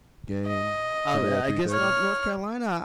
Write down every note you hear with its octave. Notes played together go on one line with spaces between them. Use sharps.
D#5
C#5 F6